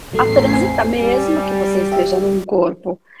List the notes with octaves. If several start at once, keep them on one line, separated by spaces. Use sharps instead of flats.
A1 E2 F#3 A3 C7
C4 G#5
G3
G4 E5